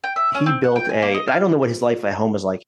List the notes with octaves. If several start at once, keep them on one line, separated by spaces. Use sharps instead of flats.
G5
E5
C#4
C4
F#5
G5
G#5
A#3
D#5
F5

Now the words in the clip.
he built a, I don't know what his life at home was like.